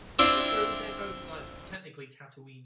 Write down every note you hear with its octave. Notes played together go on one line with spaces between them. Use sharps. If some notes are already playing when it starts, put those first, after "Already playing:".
C4 D4 E4 F4 E5